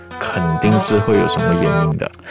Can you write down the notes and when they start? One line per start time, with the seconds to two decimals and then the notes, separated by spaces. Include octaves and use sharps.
0.11 B3
0.22 A3
0.33 B3
0.64 E3
0.71 F#3
0.80 G3
0.88 A3
1.13 B3
1.38 A3
1.64 G3